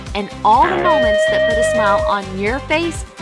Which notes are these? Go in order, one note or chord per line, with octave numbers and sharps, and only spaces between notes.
C#2
D#5